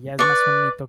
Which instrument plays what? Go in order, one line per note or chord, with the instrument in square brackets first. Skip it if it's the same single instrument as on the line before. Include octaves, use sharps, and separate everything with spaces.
[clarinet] B4 [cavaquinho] D5 C#6